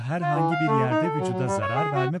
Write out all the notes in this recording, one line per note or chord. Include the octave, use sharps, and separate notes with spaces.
F4
E3
F5
A3
D#4
A4
F#3
F#3
G3
C#5
G#4
F#4